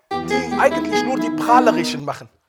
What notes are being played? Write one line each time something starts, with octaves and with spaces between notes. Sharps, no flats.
E2 G4
B3 G#4
G#3 G4
D#3 E4
B3 G#4
D#3
E4
D#3
D#4
B3
A#4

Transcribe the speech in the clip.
die eigentlich nur die Prahlerischen machen.